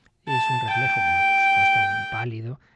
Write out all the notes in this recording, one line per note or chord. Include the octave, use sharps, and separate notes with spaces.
A5
G5